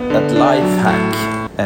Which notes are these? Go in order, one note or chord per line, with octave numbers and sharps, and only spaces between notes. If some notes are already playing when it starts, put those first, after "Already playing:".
Already playing: B3
D3
D4
F#3
A2
A2